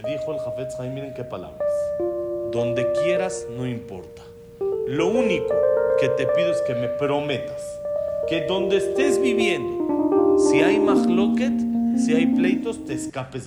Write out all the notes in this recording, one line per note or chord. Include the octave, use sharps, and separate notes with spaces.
D#5
D5
F4
D5
D5
D5
A#4
G4
A4
A4
C5
A#4
D5
C5
A#4
C5
D5
D5
D#5
D5
A#4
F4
G4
G4
F4
F4
D#4
D4
D#4
G4
F4
D4
D#4
C4
A#3
A#3
C4
C4
D4
D#4
D#4